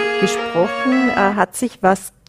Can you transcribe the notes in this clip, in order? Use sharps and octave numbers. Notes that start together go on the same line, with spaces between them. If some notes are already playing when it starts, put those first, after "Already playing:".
Already playing: A#3 G#4
A#4
C#5
B3 E5